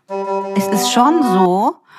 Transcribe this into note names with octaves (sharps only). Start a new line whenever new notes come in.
G3
G3
G3
G3
B3
B3
B3
F#4